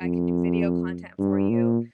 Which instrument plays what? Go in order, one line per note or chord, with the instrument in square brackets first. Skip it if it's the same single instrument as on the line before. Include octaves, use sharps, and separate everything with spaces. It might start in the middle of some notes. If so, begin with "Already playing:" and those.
Already playing: [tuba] F2
G2
A#2